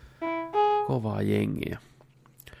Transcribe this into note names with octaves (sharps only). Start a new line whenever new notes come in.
E4
G#4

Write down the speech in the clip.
kovaa jengiä.